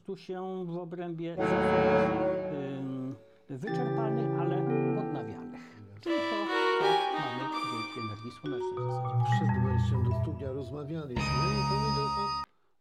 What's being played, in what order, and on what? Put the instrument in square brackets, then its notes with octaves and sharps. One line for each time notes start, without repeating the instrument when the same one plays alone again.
[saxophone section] D#2 A2 F#3
[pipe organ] C#3 E3 G4 [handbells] A6
[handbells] B3 A4
[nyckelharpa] E4 D5
F#4 A#4
G4 G#5
D#4
D6
[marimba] F#4
A#5
B2
G5
A#2
G#5
G3
F2
A#2
G2
E5
[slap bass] C#2 C#3 [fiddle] A#5 D#6